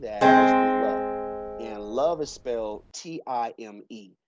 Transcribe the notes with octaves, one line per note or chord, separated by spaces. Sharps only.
G#3 C4